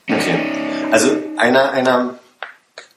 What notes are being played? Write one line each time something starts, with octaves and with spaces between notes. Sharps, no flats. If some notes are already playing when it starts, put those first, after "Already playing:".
C#4 D#4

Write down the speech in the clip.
Okay. Also einer, einer,